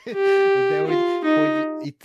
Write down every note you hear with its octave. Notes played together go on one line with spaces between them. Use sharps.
G4
F4
D#4